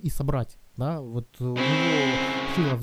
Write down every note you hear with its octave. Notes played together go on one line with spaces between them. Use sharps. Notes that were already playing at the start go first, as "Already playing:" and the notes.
C#3 C4 E4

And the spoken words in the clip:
и собрать, да, вот э, у него шило в